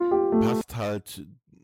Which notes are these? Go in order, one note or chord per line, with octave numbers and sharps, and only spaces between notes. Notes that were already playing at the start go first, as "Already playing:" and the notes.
Already playing: F4
G4
A3